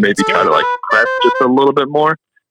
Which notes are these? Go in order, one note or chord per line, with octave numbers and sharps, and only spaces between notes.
A4
A4
B4
D5
C5
B4
C5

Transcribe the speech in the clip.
maybe try to like press just a little bit more